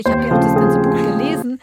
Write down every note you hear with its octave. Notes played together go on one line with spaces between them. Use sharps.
D#2 C5
C#3 F3 A3 C4
G#4